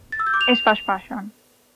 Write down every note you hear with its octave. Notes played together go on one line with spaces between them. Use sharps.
A6
E6
G6
D6
F7